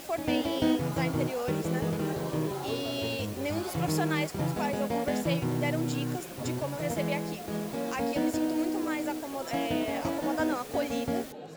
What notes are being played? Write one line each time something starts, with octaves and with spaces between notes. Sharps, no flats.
C#4
B3 D#4
C#4 E4
B3 D#4
C#3 E3
C#3 E3
B2 D#3
D#3 G3
E3 G#3
E3 G#3
G#3
D#3 G3
C#3 E3
B2 D#3
C#3
B2
B2
A#2
G#2
G2
G#2
C#3 E3
D#3 G3
G3
C#3 E3
G#3 B3
G#3 B3
A#3 C#4
G#3 B3
C#3 E3
B2 D#3
C#3
B2
C#3
C#3 E3
A#3
E3 G#3
E3 G#3
A#3 C#4
A#3 C#4
B3 D#4
B3 D#4
C#4 E4
B3 D#4
A#3 C#4
C#4 E4
B3 D#4
B3 D#4
A#3 C#4
A#3 C#4
A#3 C#4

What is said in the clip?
formei em design interiores, né? E nenhum dos profissionais com os quais eu conversei deram dicas de como eu recebi aqui. Aqui eu me sinto muito mais acomoda, é, acomodada, não, acolhida.